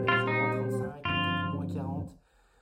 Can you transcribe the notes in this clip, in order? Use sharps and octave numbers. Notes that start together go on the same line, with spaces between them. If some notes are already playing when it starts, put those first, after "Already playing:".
Already playing: A#2 G3 C4 G4 C5
F4
D#4
G2 D3 F3 C4 F4